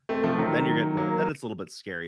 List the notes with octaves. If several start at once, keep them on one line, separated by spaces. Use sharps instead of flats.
A3 C4
F3 A3
D#3 F#3
F#3 A#3